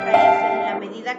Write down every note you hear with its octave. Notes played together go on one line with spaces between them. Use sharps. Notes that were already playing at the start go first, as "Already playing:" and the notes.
Already playing: C2 E5 G5
F5 A5